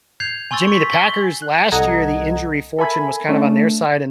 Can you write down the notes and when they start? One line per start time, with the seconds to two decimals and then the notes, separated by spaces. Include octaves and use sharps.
0.20 G6 G#6 C7 F7
0.51 G#5 C6 C#6 E6 A6
0.68 C#6 B6
0.91 F#7 G7
1.42 F#6
1.72 C2 A4 D#5 F#5 A#5 G#6
2.79 A4 A#4 E5 G#5 B5 G#6
3.28 A3 C#4 D4